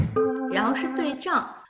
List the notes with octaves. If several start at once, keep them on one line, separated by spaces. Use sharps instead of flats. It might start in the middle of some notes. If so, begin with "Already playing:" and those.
C4 A4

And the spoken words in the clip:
然后是对仗，